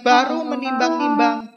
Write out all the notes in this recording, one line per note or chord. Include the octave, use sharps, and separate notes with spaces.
D4
C4
B3
B3
C4
E4
D4
D4